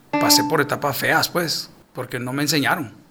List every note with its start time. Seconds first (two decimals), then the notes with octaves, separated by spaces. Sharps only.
0.13 D4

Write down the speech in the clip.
pasé por etapas feas, pues, porque no me enseñaron.